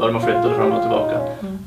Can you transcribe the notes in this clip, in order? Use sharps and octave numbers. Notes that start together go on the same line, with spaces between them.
F4
F4
G#4
G4
F4
D#4
C#4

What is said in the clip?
var man flyttade fram och tillbaka. Mm.